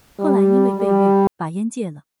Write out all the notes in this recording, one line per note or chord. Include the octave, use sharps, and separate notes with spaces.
G3
G3